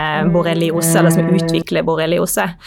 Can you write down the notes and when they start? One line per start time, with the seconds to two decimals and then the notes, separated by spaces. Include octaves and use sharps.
0.16 G3
0.72 E3